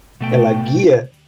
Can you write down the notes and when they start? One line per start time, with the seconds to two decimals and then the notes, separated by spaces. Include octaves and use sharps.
0.20 B2 A3 G5